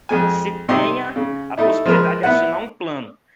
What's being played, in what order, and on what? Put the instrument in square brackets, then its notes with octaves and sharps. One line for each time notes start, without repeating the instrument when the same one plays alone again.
[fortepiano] F2 G#3 G#5
C3 G3 D#4 C6
C#3
A3 D#4 E4
F3 G#3 A#4 B4
B3 E4 F#5